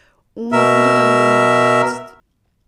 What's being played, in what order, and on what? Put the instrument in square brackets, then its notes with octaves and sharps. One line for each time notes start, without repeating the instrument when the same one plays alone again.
[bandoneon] B2 A#4 E5